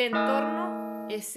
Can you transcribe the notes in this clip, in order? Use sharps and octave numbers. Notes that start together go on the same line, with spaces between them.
A3 E4 A#4 D#5 G#5 E6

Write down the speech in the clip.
entorno, es